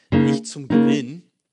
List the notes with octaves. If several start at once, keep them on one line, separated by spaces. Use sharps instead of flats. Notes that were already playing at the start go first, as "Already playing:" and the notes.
C#3 A#3 D#4
C#3 A#3 D#4